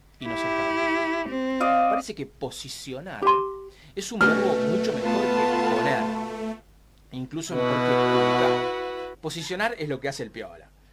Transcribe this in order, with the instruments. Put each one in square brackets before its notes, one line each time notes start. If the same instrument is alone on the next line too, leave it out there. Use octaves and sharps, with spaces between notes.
[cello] E4 G4
C4
[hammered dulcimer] D5 D#5 F5
[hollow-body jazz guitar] G4 C6
[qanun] B2 C#4 D#5 [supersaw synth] A3 [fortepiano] F6
[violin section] B3 F4 A5
[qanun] C#6
[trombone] B2 [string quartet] E4 F#4 B4